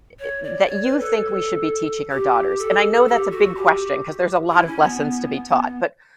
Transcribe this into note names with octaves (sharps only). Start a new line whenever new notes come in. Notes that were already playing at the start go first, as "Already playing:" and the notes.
C#5
D5
C#5
B4
A4
G4
A4
G4
F#4
G4
E4
C#4
B3
B3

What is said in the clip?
that you think we should be teaching our daughters? And I know that's a big question because there's a lot of lessons to be taught, but